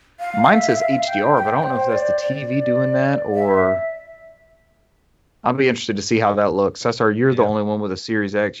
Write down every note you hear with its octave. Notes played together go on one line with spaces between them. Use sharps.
F5
F5
E5
E5
F5
G5
G5
C5
D5
D5
E5